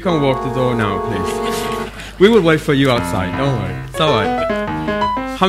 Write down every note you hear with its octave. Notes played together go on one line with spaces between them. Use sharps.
A3 A#3 F#4 G#4
F2
C2
C#5
A4
B3
E5
G#3
D#2
G#3
B5
C4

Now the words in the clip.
can walk the door now, please. We will wait for you outside. Don't worry. It's all right. How